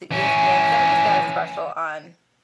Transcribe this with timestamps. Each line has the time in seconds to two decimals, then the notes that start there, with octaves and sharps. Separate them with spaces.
0.11 E3 C#4